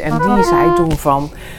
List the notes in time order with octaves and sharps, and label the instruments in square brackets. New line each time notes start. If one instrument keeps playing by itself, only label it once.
[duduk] A#3
B4
B3
A#4
F4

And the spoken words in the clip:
En die zei toen van...